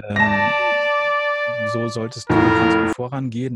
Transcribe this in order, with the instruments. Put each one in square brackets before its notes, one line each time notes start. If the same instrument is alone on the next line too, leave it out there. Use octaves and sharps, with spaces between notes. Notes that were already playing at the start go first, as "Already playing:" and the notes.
[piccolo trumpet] D5 [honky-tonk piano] A5 A#6
[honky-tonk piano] F2 A2 [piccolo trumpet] A#4